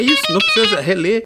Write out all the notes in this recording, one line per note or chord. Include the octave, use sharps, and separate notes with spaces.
C#5
D#5
E5
D#5
B4
G#4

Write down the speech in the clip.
isso, não precisa reler